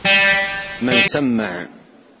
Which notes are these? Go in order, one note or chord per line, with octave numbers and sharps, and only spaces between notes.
G3
G3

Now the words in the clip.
من سمع